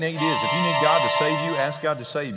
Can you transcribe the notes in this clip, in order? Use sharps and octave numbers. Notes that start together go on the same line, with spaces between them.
D5 E5 A5 A#5 C6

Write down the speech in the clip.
need is, if you need God to save you, ask God to save